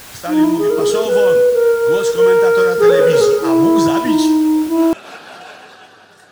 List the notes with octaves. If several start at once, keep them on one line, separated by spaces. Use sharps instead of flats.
D#4
E4
G#4
A#4
G#4
A#4
B4
A#4
A#4
G#4
C#5
B4
A#4
G#4
E4
D#4
E4